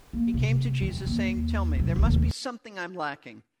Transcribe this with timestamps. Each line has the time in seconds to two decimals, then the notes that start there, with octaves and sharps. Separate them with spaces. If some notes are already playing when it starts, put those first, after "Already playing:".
0.13 A#3
0.34 C3
0.81 E3 C4
1.07 D#2
1.76 C3 F#3
1.96 F1 D#2